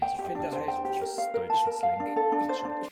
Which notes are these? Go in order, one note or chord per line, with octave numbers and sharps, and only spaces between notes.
G5
G4
D4
C5
G5
G4
A#4
F5
A#4
A5
A#4
F5
D4
A4
D4
C5
D4